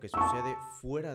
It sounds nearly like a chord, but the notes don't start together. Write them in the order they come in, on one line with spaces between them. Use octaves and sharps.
E6 C#6 A5